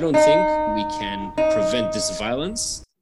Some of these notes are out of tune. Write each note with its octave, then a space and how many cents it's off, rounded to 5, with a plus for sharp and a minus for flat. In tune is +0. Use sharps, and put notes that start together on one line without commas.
D#4 -25
D#4 +5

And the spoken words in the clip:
don't think we can prevent this violence